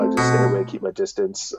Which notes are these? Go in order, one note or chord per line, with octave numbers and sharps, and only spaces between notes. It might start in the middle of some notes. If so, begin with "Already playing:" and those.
Already playing: A3 C4
B2
A3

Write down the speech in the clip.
I just stay away, keep my distance.